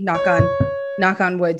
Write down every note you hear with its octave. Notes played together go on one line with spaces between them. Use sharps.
C#5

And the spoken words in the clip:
Knock on, knock on wood.